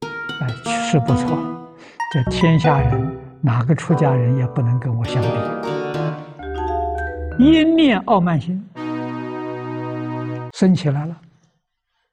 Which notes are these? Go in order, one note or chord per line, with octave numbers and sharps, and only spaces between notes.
A#4
F#5
E5
A#3
B3
E3
A#5
G6
B1
B5
B3
C#2
C3
A3 B3 D4 G4
B2 D4
G3 A#3 D#4 G#4
E3
D3 F#4 A#4
D3 D#3 F4 B4
D2 G4
D#4 F#4 F#5 A5 G#6
G#4 F5
D#2 G6
B4
D#3
B2 D#4